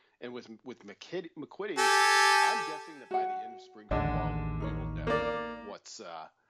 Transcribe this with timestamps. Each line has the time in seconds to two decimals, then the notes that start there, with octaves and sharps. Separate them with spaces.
1.78 G4 A4 G#5
3.11 F#4 F#5
3.91 A1 D#2 D3 G#3 D4 D#5
4.60 D#4 A#4 C#5
5.07 A#3 D5